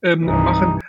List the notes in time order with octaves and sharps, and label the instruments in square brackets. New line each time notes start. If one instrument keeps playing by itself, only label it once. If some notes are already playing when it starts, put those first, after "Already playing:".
[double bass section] C2 G2 E3 [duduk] D#4